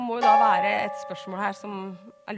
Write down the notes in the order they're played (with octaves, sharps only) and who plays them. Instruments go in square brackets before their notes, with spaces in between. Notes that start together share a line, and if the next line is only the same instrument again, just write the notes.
[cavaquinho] C#5 D5 G5 G#5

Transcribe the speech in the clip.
må jo da være et spørsmål her som er